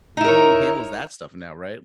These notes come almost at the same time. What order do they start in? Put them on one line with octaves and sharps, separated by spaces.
D#4 E4 A#4 C#5